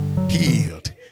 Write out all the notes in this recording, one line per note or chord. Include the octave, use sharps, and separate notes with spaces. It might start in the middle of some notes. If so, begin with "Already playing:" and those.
Already playing: G2 D3
F#3
D3 E3